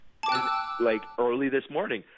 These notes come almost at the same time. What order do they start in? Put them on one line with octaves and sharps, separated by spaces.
A5 D6 G5 F#6 E6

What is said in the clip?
in like early this morning.